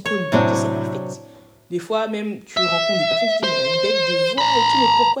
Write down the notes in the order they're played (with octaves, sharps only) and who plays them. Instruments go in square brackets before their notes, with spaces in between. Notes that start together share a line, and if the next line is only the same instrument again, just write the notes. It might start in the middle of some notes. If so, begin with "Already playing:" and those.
[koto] C#5
[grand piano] A2 C4 E4 [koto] C3 F#3 D4
[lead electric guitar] E5
C5
A#5 B5